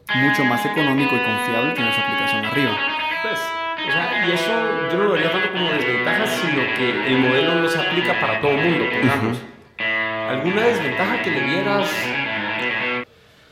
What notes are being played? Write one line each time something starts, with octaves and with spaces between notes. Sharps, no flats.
G#3
C#4
B3
C#4
E4
E4
D#4
C#4
D#4
D#4
E4
D#4
C#4
B3
G#3
F#3
E3
F#3
E3
F#3
D#3
A2
B2
G#3
F#3
E3
D#3
C#3
A2
A2
B2
G#2
A2
B2
C#3
E3
F#3
D#3
B2
A2
A2
A2
A2
B2
B2
B2
A2
A2
A2
A2
G#2
A2
A2
G#2
A2
A2
C#3
D#3
A2
B2
C#3
A2
G#2
A2
B2
A2
B2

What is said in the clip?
mucho más económico y confiable tener su aplicación arriba. Pues, o sea, y eso yo no lo vería tanto como desventaja, sino que el modelo no se aplica para todo mundo, pongamos. ¿Alguna desventaja que le vieras